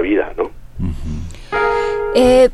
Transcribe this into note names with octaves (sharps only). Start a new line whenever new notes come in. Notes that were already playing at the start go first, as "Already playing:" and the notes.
G#4 A#4 F5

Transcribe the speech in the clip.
vida, ¿no? Eh,